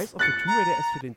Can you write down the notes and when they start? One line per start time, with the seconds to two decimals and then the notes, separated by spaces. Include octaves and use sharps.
0.19 F#6 A6 C#7
0.48 A#5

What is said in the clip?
Rise of the Tomb Raider erst für den